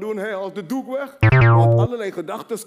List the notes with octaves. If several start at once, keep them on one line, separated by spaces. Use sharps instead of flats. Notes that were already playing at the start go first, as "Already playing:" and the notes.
A2
C3
A#2